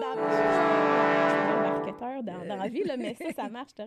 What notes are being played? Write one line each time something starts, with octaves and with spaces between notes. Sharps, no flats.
D3 E3 G3 A3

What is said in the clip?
Dans, je, suis pas un marketeur dans, la vie, là, mais ça, ça marche, t'as